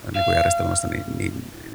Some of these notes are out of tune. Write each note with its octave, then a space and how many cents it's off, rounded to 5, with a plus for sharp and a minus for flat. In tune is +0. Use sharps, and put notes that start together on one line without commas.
F5 -35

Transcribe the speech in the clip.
niin kuin järjestelmässä, niin, niin